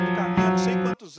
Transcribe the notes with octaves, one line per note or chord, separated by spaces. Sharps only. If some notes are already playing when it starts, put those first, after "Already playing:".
Already playing: F3 F#3
F#3